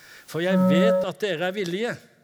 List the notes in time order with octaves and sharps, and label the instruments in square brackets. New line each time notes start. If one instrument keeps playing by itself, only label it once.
[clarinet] F#3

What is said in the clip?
for jeg vet at dere er villige.